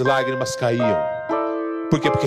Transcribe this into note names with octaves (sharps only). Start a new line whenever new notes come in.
C5
D#5 F5 A#5
E4 A4 D5
G#4 C5 D5